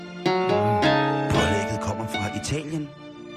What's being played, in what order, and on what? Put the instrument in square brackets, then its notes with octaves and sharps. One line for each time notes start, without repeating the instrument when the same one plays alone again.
[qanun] F#3
G#3
C#3 D#4 G#5 A5
A3 D5 F#5
F#5